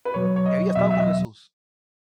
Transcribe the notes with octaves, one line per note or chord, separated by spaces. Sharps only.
B4
E2 B2 F#3 C#5
C#5
D#5
D#5
E2 B2 F#3 E5
E5
D#5